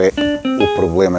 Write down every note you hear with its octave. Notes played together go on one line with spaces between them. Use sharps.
D4
C4
G#4